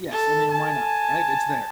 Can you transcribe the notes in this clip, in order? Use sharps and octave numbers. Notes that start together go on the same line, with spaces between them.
A4
G#5 A5